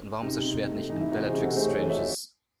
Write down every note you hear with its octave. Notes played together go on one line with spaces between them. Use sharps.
C3 D#4
C3
A3
E3 D#4
E4
C3 D#4 F#4
G#4 C5
C3
F#4 A4
A3 G#4 C5
A4 C#5
E3 C5 D#5
C#5 E5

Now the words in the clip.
Und warum ist das Schwert nicht in Bellatrix Stranges